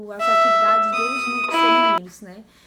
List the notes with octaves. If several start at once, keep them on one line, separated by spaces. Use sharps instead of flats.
E5
D#6
E4